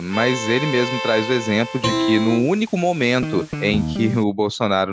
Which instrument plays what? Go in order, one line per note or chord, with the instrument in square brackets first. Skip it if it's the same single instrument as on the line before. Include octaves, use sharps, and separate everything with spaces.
[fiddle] A4 C5
[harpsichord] C4 [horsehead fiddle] E4
[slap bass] D#3
D3
D#2
G3